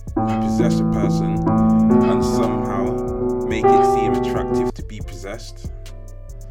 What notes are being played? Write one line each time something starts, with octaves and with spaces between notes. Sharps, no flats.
A2
E3
E3
A2
B2
B2
B2
B2
B2 G4
B2
B2